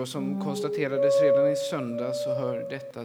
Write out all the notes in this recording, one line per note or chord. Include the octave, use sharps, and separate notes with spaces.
G3
G#4
C#5
D5
C#5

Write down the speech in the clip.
och som konstaterades redan i söndag så hör detta